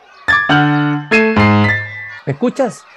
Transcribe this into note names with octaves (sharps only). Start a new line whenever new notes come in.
D6 G#6 A6
D3 F#5 F6 G6 F#7
A3 A4 G#6 C7 D#7 E7
G#2 C7
A6 B6